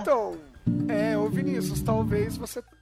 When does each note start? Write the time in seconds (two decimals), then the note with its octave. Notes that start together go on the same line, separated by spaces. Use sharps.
0.66 A#2 F3 A#3 D4
1.32 D3 F#3
1.73 C2
1.87 D#1 D2 A2
2.11 A#1 F2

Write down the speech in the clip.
Então, é, ô Vinícius, talvez você